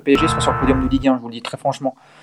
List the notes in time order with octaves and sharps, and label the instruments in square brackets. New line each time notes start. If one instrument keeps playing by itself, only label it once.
[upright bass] E1 D2 [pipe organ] A#2 D3 D#3 [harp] E6
[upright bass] E1 C#2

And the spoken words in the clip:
PSG soit sur le podium de Ligue 1, je vous le dis très franchement.